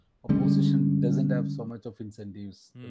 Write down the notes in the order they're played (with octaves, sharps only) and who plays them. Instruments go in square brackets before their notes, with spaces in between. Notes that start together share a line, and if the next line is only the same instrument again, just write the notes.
[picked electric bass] D3 G3 G#3 C#4